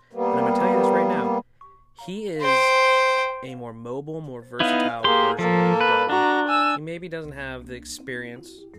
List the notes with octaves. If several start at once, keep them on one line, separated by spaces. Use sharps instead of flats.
G3 A#3 B3
C5 G5
B3 D#4 E4 F5
A#3 G4 G#4 C6
F3 A#3 A4
B4
D4 F#4 A#5
G#5 E6